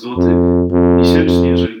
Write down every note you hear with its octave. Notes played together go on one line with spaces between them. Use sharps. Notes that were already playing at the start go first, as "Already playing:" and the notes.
F2
F2
F2